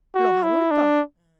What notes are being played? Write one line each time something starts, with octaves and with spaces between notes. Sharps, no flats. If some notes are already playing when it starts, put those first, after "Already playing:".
F#4
E4
D4